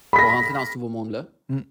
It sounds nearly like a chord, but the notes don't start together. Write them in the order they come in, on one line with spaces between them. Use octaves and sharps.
B5 B6 A#6